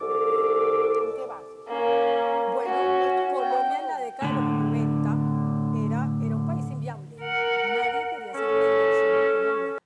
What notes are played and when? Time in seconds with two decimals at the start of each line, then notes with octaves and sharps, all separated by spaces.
0.01 C2 A4 D6
1.68 A#3 C#4
2.64 C#4 F#4
3.39 G5
4.22 A2 D3
7.21 A#4 F#5
8.36 C#4 A4